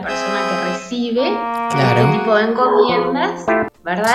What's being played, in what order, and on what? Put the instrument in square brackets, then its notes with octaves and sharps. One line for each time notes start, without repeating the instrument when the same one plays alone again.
[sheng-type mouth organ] C4 G#4 E5 D#6 E6 G6
[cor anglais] A#3
[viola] F#4 G#4
[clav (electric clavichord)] F3
A3 E4 F4 G4 E5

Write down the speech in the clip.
persona que recibe Claro. este tipo de encomiendas, ¿verdad?